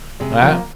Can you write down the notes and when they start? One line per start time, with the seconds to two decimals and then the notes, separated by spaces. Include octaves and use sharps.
0.20 C3 G#3
0.41 F3 A#3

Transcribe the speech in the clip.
né?